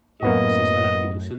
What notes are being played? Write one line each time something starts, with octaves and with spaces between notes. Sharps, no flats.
F#2 A2 A#3 B3 F#4 D#5